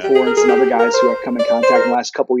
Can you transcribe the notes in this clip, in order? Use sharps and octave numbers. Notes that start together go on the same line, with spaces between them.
G4
G#4
A#4
G#4
G4
G4
A#4
C5
D5
C5
A#4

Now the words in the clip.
before, and some other guys who have come in contact in the last couple of